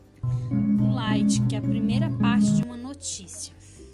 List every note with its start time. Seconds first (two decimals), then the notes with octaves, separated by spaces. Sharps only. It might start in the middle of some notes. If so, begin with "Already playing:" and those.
0.23 B2
0.51 G#3 C#4
0.79 B2
1.07 G#3 C#4
1.35 B2
1.64 G#3 C#4
1.91 B2
2.20 G#3 C#4
2.48 D#3